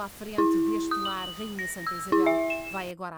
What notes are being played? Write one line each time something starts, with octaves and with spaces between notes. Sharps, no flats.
E4
D#6
F#7
A#6
E6
E4
E5
E7